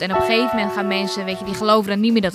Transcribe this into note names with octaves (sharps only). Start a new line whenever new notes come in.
F#4 E5 A5 E6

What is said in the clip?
En op een gegeven moment gaan mensen, weet je, die geloven dan niet meer dat